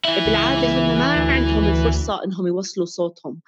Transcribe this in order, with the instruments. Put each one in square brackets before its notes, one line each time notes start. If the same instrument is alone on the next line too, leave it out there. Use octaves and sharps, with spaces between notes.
[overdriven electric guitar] E3 E4
[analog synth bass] C#2
D2